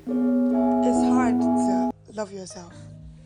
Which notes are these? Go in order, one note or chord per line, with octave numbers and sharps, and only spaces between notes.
B3 G#4 C#5
B3 G#4 E5 G#5
B3 E4 B4 F#5
B3 G#4 E5 G#5